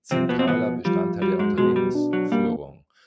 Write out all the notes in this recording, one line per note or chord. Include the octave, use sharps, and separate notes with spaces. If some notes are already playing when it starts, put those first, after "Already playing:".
C3 F3 C4
B2 B3
C4
B2 F3 B3
F3 G3
F#3 G3
G#2 G#3
G#2 B2 G#3
G3
D4
F#3
G3 A#3